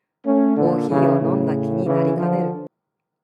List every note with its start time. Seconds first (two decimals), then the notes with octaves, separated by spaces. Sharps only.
0.24 A3 C#4
0.56 A#2 D3
0.88 C#3 E3
1.20 A2 C#3
1.84 C#3 E3
2.16 D3 F3